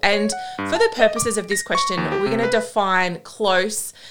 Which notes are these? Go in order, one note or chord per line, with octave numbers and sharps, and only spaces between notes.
C#5
F#5
G2
A5
D#5
D6
A#6
C#6
D#2
G4
C3
B4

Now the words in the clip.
And for the purposes of this question, we're going to define close